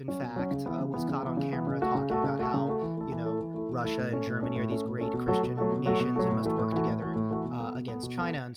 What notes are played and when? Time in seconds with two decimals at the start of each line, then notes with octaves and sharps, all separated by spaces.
0.08 F#3 C#4
0.21 B2
0.36 F#3 C#4
0.51 C#3
0.66 E3 B3
0.79 C#3
0.94 E3 B3
1.09 C#3
1.23 E3 B3
1.37 C#3
1.52 E3 B3
1.67 C#3
1.81 A3 F#4 A4
1.95 C#3
2.10 A3 F#4 A4
2.24 C#3
2.39 A3 F#4 A4
2.54 C#3
2.68 A3 F#4 A4
2.82 E3
2.97 A3 E4 A4
3.12 E3
3.25 A3 E4 A4
3.41 E3
3.54 A3 E4 A4
3.69 E3
3.84 A3 E4 A4
3.98 A2
4.12 A3 C#4 A4
4.27 A2
4.41 A3 C#4 A4
4.56 A2
4.71 A3 C#4 A4
4.85 A2
4.99 A3 C#4 A4
5.14 B2
5.28 F#3 A3 F#4 A4
5.43 B2
5.57 F#3 A3 F#4 A4
5.71 B2
5.86 F#3 A3 F#4 A4
6.00 B2
6.15 F#3 A3 F#4 A4
6.29 A2
6.43 E3 A3 F#4 A4
6.58 A2
6.72 E3 A3 F#4 A4
6.87 A2
7.01 E3 A3 F#4 A4
7.16 A2
7.31 E3 A3 F#4 A4
7.44 B2
7.60 B3 A4
7.74 B2
7.88 B3 A4
8.03 B2
8.18 B3 A4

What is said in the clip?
in fact, uh, was caught on camera talking about how you know Russia and Germany are these great Christian nations and must work together uh, against China and